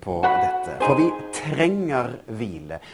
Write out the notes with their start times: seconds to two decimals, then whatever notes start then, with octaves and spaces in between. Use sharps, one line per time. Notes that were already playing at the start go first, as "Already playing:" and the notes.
0.23 F#4 F#5 B5
0.80 D#4 G#4 C5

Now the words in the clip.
på dette. For vi trenger hvile,